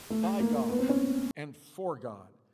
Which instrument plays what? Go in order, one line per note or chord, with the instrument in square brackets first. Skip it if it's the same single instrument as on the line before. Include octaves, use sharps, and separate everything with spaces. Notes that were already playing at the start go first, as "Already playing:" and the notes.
[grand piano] A3
A#3
B3
C4
C#4